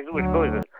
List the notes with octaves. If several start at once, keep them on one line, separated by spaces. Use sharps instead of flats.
D2 F#3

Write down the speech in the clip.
as duas coisas.